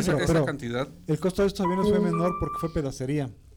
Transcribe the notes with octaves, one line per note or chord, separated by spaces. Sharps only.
B5
G#3
D6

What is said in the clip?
esa, pero- esa pero- cantidad, El costo de estos aviones fue menor porque fue pedacería.